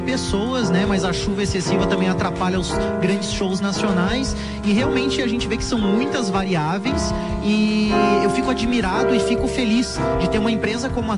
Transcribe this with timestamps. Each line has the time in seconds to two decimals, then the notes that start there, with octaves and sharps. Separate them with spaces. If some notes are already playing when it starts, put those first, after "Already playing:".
Already playing: F3 C4 G4 A#4
0.61 C3 E3 G3 A#3
1.65 F3 A#3 C#4 E4 G4
2.69 G#3 E4 G4 A#4
3.73 E3 G#3 E4 A#4
4.77 A#2 G3 C4 G4 A#4
5.81 G3 A#3 F4 G#4
6.85 F3 G#3 E4
7.89 G3 C4 F4 G#4
8.92 G3 A#3 E4 G4 A#4
9.96 C3 E3 A#3 E4